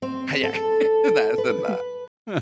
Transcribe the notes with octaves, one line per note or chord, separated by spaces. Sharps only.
C4
A4
B4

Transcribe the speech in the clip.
Ay, ay. Nada, eso es nada.